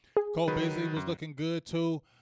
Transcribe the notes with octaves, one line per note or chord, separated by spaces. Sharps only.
G#4
D#3 F#3 B4
F#2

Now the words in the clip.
Cole Beasley was looking good too.